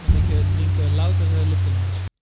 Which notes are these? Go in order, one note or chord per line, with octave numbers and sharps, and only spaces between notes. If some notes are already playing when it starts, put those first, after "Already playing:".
F#2 D4